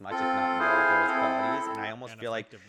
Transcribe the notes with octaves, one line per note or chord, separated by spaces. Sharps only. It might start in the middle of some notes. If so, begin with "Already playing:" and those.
C4 F4 A4
E4 G#4 C5 F5 G#5
C4 E4 A4